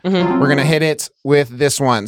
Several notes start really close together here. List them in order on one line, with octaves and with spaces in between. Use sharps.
F#3 F4 F3 A3 C4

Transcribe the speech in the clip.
Mhm. We're gonna hit it with this one.